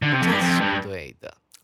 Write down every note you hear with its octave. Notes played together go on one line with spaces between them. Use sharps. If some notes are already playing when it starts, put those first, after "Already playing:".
D3
C3
F2
G2
F2
G2